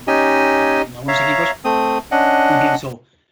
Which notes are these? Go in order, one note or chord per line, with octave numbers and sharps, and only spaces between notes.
C#4 D#4 G4 D#5 G#5
C#5 E5 F5 A#5
A3 C4 D#6
C#4 D4 D#5 F#5